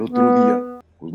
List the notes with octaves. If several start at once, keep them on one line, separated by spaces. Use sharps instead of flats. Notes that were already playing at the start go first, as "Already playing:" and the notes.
B3